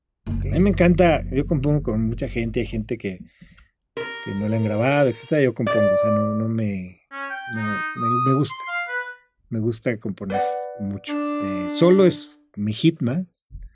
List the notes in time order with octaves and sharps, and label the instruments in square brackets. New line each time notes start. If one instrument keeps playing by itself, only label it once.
[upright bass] F#1 F3
[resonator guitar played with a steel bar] A#4
D5
[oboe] C#4
G5
D#4
D#6
C6
F5
B4
[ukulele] B4 D5 F#5
[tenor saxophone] D4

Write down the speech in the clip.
Okay. A mí me encanta, yo compongo con mucha gente, hay gente que, que no le han grabado, etcétera, yo compongo, o sea, no, no me, no, me, me, gusta. Me gusta componer mucho. Eh, solo es mi hit más,